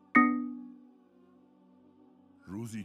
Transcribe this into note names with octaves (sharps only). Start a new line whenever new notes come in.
B3 D4 D#6 A#6 C7 C#7